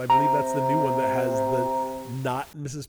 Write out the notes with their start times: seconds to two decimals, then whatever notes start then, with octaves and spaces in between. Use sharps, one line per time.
0.10 C3 A#5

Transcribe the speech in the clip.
I believe that's the new one that has the not Mrs.